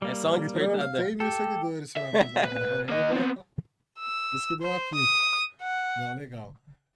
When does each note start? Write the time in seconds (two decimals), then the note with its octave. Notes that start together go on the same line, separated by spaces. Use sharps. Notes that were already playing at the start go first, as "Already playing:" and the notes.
0.02 G3 A#3
0.81 F5
1.20 G4 A4 G5
1.97 E5
2.44 B4
2.90 A#3 D#5
3.12 B3 C4
4.00 E6
4.62 C5
4.95 D#6
5.62 F#5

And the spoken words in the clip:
É só um despertador. 100 mil seguidores. Falando- Isso que deu um apito. Não, legal.